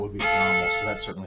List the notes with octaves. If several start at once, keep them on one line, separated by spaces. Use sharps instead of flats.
A4 F5